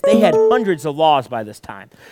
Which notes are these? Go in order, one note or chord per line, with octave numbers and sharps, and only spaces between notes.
C#5
A#3
D#5
A4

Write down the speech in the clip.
They had hundreds of laws by this time.